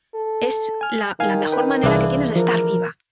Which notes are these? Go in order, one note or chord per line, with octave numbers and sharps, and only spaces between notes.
A4
G#5 F6
D#3 F5 G#5
B4 G5
C2 D3 E3 G#4 F5
F3 A#4